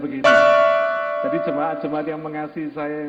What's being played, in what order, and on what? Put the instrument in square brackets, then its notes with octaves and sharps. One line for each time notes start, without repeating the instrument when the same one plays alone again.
[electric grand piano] D5 E5 C#6 F6 F#6